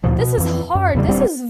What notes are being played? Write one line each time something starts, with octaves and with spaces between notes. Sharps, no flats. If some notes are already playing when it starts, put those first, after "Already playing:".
D2 A#2 F3
B2
F2 E3
F#2
E2 C#3 G3
D#1 G3 C4 D4